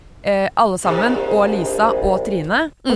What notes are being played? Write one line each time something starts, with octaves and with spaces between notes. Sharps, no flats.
A#1 G#2 C3